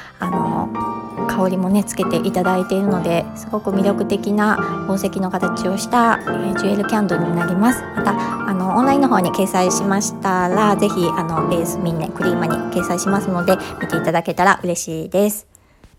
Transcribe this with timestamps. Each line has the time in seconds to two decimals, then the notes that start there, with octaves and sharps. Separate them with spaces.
0.24 C#6
0.32 A2 G3 A#3 G5 A#5
0.75 A#5 D6
1.17 C#3 G3 A#3 A#5 D6
2.02 A#2 G3 A#3 C#6 E6
2.45 D6 F6
2.87 F2 D3 A3
3.72 A2 F3 A#3
4.57 F2 E3 G3 D6 F6
5.42 A#2 F3 A3 D6 F6
6.04 A#6
6.15 A6
6.27 C#3 F3 A3 E6 G6
6.56 F6 A6
6.84 E6 G6
7.12 F2 D3 F3 A3 F6 A6
7.41 F6 A6
7.69 G6 A#6
7.97 C#3 G3 A#3 F6 A6
8.10 A#5
8.17 C#6
8.25 D6
8.32 E6
8.40 D6 F6
8.71 D6
8.82 A#2 F3 A3 C#6 E6
9.19 C#6
9.25 A#5 D6
9.56 D6
9.67 A2 E3 G3 A#3 A5 C#6
10.52 F2 E3 A3 D6
10.65 E6
10.78 D6
10.90 E6
11.03 A#5 D6
11.37 E2 D3 F3 A3 C#6 E6
12.22 A#2 F3 A3 F6 A6
12.50 E6 G6
12.79 D6 F6
13.07 F2 D3 G3 E6 G6
13.39 F6
13.49 E6 G6
13.81 A#6
13.92 C#3 F3 A3 F6 A6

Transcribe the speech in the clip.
あの香りもねつけていただいているのですごく魅力的な宝石の形をした、えー、ジュエルキャンドルになります。またあのオンラインの方に掲載しましたら是非あのベースミンネクリーマに掲載しますので見ていただけたら嬉しいです。